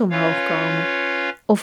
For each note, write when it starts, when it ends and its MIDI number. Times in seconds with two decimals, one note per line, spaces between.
0.11 1.30 61
0.11 1.30 65
0.11 1.30 71
0.11 1.30 73
0.11 1.30 77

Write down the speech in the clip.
omhoog komen, of